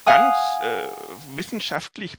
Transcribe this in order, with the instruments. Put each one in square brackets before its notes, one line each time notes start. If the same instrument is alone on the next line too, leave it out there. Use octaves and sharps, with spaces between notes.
[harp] F5 F#5 G#5 D#6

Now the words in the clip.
ganz äh, wissenschaftlich